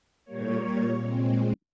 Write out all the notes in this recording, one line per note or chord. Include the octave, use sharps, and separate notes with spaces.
A#2 G3 A#3 C#5
C#5
A#2 G#3 C4